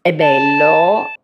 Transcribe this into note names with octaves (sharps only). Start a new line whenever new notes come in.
A5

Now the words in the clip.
è bello